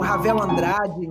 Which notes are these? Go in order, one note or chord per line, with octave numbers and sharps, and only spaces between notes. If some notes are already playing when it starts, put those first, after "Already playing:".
Already playing: C#2 C#3 F3
C#6
A#5
C#3 F3 G#5